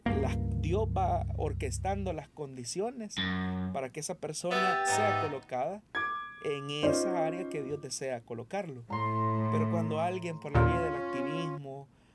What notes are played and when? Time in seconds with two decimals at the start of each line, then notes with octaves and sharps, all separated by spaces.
0.06 C#2 G2 A#3
3.18 F#2
4.51 B3 G4 E5 A6
4.86 G#2 B3 D#4
5.95 D6 G#6
6.83 C#4 D#4 F4 C5
8.90 A2 A#5 C6
10.55 D#2 A#2 C#4 F4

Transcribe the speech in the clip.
Dios va orquestando las condiciones para que esa persona sea colocada en esa área que Dios desea colocarlo. Pero cuando alguien por la vía del activismo